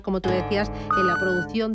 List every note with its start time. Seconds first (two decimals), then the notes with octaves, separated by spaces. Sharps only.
0.24 G#2 D3
0.92 F#6